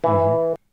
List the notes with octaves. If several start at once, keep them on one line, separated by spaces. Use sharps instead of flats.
E3